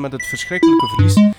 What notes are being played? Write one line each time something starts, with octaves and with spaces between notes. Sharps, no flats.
B6
E4
B5
G2
G#3